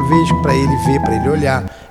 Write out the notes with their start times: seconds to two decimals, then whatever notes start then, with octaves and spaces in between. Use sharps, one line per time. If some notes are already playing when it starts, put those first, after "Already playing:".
Already playing: E2 C3 B5
0.12 F3 B5
0.30 E2 B5
0.48 E2 B5
0.67 E2 A5
0.85 E2 G#5
1.03 G3 G5
1.22 F#2
1.40 F#2